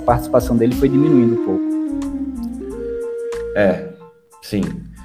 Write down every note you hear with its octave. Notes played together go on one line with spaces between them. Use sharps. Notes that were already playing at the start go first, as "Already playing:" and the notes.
Already playing: D#4
C4
C4
C4
C#4
F4
D#4
C#4
C4
A#3
C4
G4
A#4